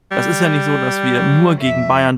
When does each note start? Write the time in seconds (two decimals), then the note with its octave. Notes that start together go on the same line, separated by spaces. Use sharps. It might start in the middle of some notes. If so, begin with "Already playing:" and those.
0.11 G3
1.13 F#3
1.61 F2 E5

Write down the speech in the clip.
Das ist ja nicht so, dass wir nur gegen Bayern,